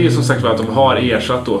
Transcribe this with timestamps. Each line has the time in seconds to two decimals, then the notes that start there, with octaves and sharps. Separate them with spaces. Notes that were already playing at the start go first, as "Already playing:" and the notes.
Already playing: B2
0.36 G2
0.71 G2
1.06 E2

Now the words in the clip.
är ju som sagt att de har ersatt då